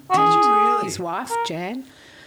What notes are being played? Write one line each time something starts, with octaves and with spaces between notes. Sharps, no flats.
F#4
G#4
A#4